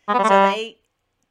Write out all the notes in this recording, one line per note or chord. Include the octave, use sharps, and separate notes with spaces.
G#3
B3
G3
A3
G3